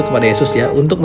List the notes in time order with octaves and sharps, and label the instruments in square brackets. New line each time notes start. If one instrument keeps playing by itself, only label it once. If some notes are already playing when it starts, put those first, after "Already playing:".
Already playing: [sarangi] G#3 [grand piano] A4
[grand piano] A4
A4
G#4
G#4
G4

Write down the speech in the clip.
kepada Yesus ya, untuk